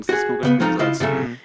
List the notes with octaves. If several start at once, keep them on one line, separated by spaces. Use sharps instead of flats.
F#4 G#4
C#3 B3
F3 A3 C4 D#4 F4
C#3 E4 F4 D#5
A2 C#3 F#3 A3